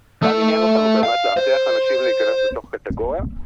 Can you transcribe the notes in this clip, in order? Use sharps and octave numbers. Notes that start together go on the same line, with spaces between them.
A3 A4
F5
C5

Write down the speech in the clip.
כאן עניין אותנו באמת להכריח אנשים להיכנס בתוך קטגוריה.